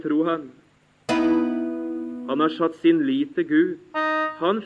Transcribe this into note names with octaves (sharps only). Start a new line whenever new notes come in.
B3 D#4 E4
D#4